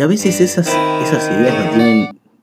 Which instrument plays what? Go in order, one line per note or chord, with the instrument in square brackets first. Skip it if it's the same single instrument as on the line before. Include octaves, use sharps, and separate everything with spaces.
[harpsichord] G2 D4
[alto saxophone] D#3 [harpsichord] C4 E4 B4
[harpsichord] C#3 A3
[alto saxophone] D5 [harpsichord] F#5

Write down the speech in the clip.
a veces esas, ideas no tienen,